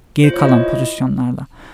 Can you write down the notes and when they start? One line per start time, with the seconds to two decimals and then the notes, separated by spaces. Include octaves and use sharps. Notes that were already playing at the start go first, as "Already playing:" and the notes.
0.24 C5
0.29 F4
0.34 C#5
0.39 E4
0.44 D#5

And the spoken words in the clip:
geri kalan pozisyonlarda.